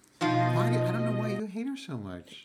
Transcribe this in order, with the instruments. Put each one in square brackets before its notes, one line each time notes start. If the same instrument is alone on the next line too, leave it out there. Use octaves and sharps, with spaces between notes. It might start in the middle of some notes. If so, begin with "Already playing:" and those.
[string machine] B2 D#5 [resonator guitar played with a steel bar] F3 D#4 F4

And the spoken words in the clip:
Why? Do, I don't know why you hate her so much.